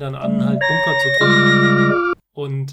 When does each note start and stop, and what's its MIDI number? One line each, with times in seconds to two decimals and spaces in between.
0.23 0.56 55
0.23 0.56 57
0.61 1.17 73
0.61 1.01 82
0.61 1.90 94
1.21 1.90 49
1.21 1.90 55
1.21 1.90 56
1.21 2.13 65
1.21 2.13 86
1.21 2.13 89